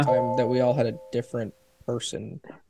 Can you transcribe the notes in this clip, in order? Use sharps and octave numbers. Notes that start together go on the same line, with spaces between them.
C5 D#5 A5